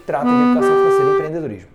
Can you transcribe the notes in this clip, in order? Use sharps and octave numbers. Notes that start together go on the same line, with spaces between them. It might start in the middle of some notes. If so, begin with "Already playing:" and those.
B3
G4